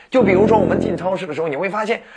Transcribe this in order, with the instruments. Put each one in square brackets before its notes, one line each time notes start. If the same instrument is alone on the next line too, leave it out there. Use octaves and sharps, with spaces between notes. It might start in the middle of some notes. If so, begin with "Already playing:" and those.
[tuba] F1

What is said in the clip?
就比如说，我们进超市的时候，你会发现，